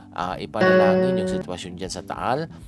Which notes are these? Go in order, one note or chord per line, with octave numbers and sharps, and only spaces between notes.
F#3 F#4